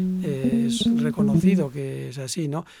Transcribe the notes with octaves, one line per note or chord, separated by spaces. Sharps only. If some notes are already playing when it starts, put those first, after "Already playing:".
Already playing: F#3
B3
A#3
G#3
A#3
G#3
E3
F#3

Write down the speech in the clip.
es reconocido que es así, ¿no?